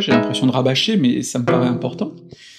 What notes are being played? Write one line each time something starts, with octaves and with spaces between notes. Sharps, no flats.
G#3 D#4 B4 E5
C3 E3 F3